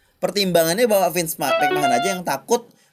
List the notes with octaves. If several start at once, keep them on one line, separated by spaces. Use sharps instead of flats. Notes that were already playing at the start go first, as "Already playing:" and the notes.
E5
F#5
F#4
F5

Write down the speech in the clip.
pertimbangannya bahwa Vince McMahon aja yang takut